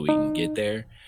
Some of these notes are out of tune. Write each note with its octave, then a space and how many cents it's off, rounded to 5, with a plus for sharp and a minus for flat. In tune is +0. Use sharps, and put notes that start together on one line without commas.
D#4 -25